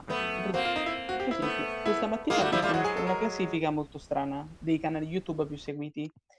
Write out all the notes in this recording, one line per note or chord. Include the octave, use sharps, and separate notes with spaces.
A3 B3
A#3 C4 F#4
F4
D#4
E4
F#4
G4
E4
A3 B3
E4
G#3 A#3 F4
G3 A3 F#4
F3 G3 E4
G3 A3 F4
F#3 G#3 F#4
G#4
A4
A#4